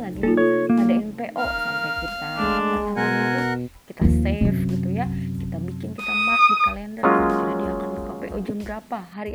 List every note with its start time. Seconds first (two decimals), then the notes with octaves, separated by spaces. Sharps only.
0.23 A#3 D#4 F4 A4
0.37 F4 A4 C#5
0.70 A#3
1.37 A#4 F5
2.37 G#3 A3 D4
2.97 B2 A#4 F#5 G#5
4.01 D#2 F3
4.41 F#2 C3
6.03 D#6
7.03 F#3 G#3 A#3 C#4 F4 D#5